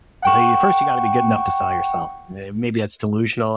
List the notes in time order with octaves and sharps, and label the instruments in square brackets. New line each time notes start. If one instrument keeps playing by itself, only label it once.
[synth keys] F#5 G5 C#6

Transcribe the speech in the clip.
And so you, first you got to be good enough to sell yourself. Eh, maybe that's delusional.